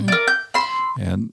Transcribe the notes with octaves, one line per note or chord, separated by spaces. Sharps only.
A#4 D5
G6
B5 C6 E6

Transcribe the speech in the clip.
Mm. Eh,